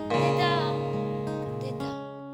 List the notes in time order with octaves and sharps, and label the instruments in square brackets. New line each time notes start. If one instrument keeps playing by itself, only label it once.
[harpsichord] A#2 C#3